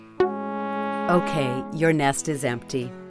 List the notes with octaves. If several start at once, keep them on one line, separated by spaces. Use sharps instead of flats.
G#3 C#4 F#4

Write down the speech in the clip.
Okay, your nest is empty,